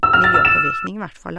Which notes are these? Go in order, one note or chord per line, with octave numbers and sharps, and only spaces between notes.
E6
F6
A6
E6
E7